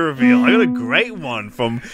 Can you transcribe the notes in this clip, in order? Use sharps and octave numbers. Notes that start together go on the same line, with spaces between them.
B3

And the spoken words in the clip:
reveal. I got a great one from